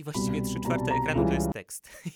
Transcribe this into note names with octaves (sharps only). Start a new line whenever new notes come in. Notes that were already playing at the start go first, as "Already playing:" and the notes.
C2 B2 G3 B5
C2 B2 G3 A#5
A5
A#5
C#2 C#3 E3 G3